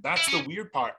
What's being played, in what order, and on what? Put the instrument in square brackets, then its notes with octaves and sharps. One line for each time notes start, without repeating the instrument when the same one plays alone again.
[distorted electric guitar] E4
C#4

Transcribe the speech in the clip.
That's the weird part.